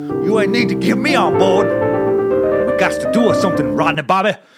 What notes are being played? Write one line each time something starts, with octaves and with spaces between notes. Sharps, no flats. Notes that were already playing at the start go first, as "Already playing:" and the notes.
Already playing: D3
C2 G4
G3
C2
C4
F3 F4
G4
A#1 A4
A#4
A2 D5
C5
A#1 A4
G4
A3 G4
G4
D#2 C5
D#5
D5
D#4 C5
D5
D#3
C4 D#5
D5
A#1 D5
D5
D2 C5